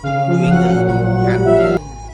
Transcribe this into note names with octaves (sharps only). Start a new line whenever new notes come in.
C#3 F5
F3
F#3 F#5
A#2
A#2
G3
F3 E5
F5